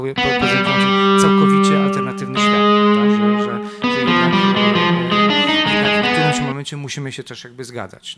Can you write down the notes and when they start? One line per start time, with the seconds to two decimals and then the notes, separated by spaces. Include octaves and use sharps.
0.18 B3
0.42 G3
0.67 G3
2.37 G#3
3.84 B3
4.07 F3
4.33 G3
4.56 G#3
4.75 F3
5.12 G#3
5.30 D4
5.49 D#4
5.67 G#3
5.85 G#3
6.03 B3